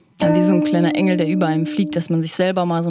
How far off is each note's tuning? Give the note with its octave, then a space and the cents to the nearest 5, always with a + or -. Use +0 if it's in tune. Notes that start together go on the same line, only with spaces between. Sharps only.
D4 +45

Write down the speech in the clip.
wie so ein kleiner Engel, der über einem fliegt, dass man sich selber mal so